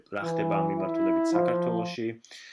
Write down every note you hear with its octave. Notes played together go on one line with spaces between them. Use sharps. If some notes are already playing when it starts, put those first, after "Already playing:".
E3
E4
F3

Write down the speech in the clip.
რა ხდება ამ მიმართულებით საქართველოში.